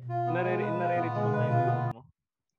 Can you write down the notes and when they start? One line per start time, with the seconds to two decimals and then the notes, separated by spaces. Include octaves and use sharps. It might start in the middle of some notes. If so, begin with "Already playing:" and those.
Already playing: B2
0.09 F4
0.26 B3
0.44 G#3
0.61 B4
0.79 F4
0.96 A#2 B3
1.15 D3 G#3
1.21 B2
1.32 B4
1.44 B2
1.49 F4
1.66 B3